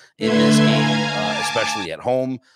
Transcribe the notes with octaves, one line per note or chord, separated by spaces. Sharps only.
D3 A3 B4 E5 C6 G#6
F5 G#5 A#5
G#5 A5 D6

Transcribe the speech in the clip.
in this game, uh, especially at home.